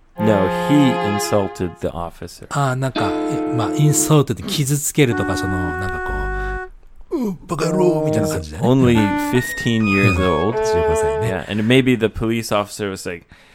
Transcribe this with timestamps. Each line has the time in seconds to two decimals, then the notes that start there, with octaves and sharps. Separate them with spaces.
0.18 F3 F4 G#4
2.96 D#4 F4 A4
5.11 D4 F#4
6.09 G1
7.61 D#3
8.94 D4
9.37 A#6
9.82 D#6
10.18 C#5
10.52 A3